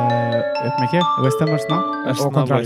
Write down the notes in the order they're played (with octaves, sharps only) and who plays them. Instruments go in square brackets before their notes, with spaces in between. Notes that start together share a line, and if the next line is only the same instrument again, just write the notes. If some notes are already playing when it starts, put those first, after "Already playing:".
Already playing: [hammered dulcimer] C#4
[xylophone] D5
D5
A5
A5
D6
A4
E5
[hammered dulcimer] D4 [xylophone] D6
[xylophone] G6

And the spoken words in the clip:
É- como é que é? É West Ham Arsenal? Ou Arsenal, ao contrário.